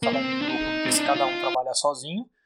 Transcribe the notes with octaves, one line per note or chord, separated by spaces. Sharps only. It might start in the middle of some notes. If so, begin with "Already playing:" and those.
A#3
C4
D4
D#4
C4
D4
D#4
F4